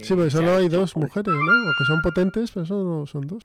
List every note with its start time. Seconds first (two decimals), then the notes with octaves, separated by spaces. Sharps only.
1.28 E6
1.35 C6
1.41 D6
1.47 F6